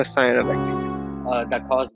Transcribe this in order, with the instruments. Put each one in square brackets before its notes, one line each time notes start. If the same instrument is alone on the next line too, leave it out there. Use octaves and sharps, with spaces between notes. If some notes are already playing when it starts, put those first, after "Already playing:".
Already playing: [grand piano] A1 F3
[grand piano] C#2 C#3 G#3 C#4 [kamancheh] F#4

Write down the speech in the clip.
of cyanobacteria. uh, that caused